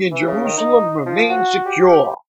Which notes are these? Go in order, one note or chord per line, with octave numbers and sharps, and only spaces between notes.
E3
C#3
D#3
D#4
F3
F#4
G4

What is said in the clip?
in Jerusalem remain secure.